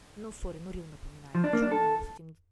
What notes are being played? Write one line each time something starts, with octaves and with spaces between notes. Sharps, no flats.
F3
D4
A#3
D4
A4